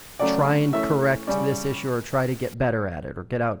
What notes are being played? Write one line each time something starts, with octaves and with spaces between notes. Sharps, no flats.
C#3 F#3 A3 C#4 D5
E3 A3 C#4 E5
C#3 G3 C#4 D5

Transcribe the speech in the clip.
try and correct this issue or try to get better at it or get out